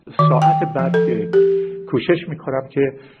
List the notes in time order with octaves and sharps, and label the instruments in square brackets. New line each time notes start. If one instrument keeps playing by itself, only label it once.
[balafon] D#3
G5
F3
A4
G4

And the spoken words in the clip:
ساعت بعد کوشش می‌کنم که